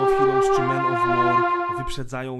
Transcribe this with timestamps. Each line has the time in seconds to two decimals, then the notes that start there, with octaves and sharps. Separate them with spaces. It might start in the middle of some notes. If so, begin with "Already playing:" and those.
Already playing: G4
0.56 F4